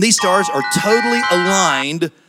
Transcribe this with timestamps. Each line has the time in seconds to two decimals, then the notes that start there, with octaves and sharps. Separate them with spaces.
0.18 G#5 A#5 C6 D6 A#6
0.61 F#6 B6
0.89 G#5 F#6 G6 A#6 B6 D7
1.23 C6 E6 F#6 G6 C7 G7
1.46 B5 C#6 D#6 F6 D7